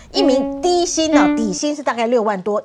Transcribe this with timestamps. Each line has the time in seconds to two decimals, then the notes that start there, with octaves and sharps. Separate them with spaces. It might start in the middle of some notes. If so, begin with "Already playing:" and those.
0.15 C#4
1.12 D4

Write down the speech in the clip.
一名低薪呢，底薪是大概六万多。